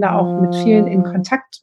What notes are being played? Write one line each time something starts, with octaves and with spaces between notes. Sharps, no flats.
F3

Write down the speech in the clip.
da auch mit vielen in Kontakt.